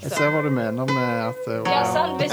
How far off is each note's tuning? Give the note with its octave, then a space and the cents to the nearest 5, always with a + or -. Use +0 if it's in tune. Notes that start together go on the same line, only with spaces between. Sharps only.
C5 -30
B4 +40
F#3 -5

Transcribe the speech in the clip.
ser liksom. hva du mener med at eh, Ja, sant. Hvis